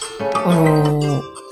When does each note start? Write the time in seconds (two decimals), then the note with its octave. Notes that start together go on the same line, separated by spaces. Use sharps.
0.19 C#3 A3 C#4
0.34 A3 C#4
0.50 E3 A3 C#4
0.65 C4 D#4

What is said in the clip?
あのー